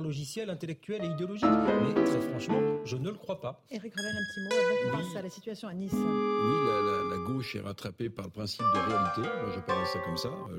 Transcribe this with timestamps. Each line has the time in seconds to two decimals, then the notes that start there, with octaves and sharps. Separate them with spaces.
0.99 D#5
1.42 D2 A2 D#4 F4 D5 E6
1.65 G#3 A3 B3 C5 D#5
1.95 D#3 E3 B3 C#4 E4 G4
2.49 D3 A3
3.98 G#6
4.51 B4
5.92 G#3 B3 D4 G#4 D6
8.59 D5
8.75 C4 C#5 G#5
8.89 C5 D5 F5
9.05 G5
9.23 A#3 B3
9.69 G4 C5 C#5 A5